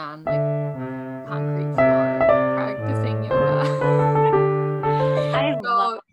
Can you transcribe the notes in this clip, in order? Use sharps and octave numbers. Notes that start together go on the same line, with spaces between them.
D3 E5
C3
D3
C3 E5
E5
C3 D5
A2
D3 C5
D3 B4
A4
A4
D3 G4
D3 A4
C5
D5
E5